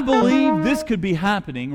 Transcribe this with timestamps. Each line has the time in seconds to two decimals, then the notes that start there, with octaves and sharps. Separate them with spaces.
0.13 A4
0.22 G3
0.31 D#4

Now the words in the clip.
believe this could be happening